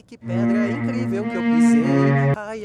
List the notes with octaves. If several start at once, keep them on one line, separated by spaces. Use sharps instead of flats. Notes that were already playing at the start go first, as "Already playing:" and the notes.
A#2
A#3
C#3